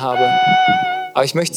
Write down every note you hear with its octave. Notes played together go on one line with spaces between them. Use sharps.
F#5